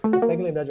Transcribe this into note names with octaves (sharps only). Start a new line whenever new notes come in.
A3
F#4
A#3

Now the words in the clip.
você consegue lembrar de